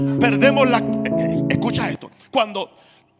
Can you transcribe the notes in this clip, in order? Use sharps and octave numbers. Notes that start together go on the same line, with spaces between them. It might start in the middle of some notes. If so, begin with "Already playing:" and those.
Already playing: C#3
C#3
A3
A3
A3
E3
C#3
E3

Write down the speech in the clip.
perdemos la... Eh, eh, escucha esto, cuando,